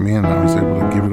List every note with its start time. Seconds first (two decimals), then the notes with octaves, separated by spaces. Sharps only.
0.24 E3 E4
0.43 E3
0.62 B3
0.81 G#2